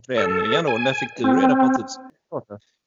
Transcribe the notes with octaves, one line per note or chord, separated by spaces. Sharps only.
A4
G#5
C4